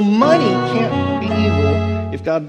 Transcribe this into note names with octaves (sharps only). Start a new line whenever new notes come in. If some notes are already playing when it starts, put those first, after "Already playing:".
B2 D#3 B3 F#4
F#2 A3 C#4
G#4 E5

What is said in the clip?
money can't be evil if God